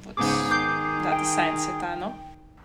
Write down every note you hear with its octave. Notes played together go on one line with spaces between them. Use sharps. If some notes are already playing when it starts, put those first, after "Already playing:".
G#2 C#3 B3 G#4 D6 G6
D#3 D6 G6 C7
G5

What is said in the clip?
Вот Data Science— это оно?